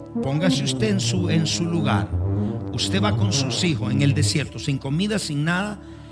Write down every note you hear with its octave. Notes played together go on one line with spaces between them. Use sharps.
A#3
C4
C#4
C4
C#3
C3
A#2
A#2
A#2
G2
G#2
F2
G2
G#2
A#2
G2
F2
G2
G#2
G2
A#2
G#2
C#3
C3
A#2
G#2
G#2
G#2
G#2
G2
G#2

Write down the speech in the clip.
Póngase usted en su, en su lugar. Usted va con sus hijos en el desierto, sin comida, sin nada.